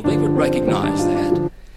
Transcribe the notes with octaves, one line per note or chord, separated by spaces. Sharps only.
G2 D3 F3 D4
C4
G#2 D#3 G3
D4
F4
D4
D3 F3